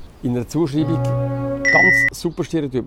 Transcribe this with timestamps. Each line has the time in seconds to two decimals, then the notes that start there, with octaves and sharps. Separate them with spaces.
0.78 B2 C#4
1.65 A#6 B6